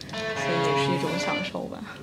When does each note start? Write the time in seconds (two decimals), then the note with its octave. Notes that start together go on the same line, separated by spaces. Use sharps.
0.14 A3
0.36 C#3
1.07 D4
1.23 D5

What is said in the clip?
所以也是一种享受吧。